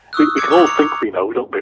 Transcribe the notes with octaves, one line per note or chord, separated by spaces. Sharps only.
C#6 D#6 E6 F#6
D6 G#6 C#7
A#5 C#6 F6 F7 F#7
C#7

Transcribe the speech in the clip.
we, we can all think we know, don't we?